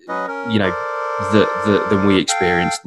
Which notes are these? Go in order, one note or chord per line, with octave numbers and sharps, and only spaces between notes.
F#3 C#4 B4 D#5
C#4 A#4
A4 A#4 C5 D5
A4 F5 G5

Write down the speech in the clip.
you know that, that than we experienced.